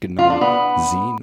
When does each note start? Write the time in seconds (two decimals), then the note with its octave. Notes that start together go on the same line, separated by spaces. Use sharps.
0.19 F4
0.30 D4
0.41 B3